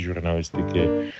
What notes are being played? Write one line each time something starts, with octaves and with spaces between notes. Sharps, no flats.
G2 D3
A#3 D4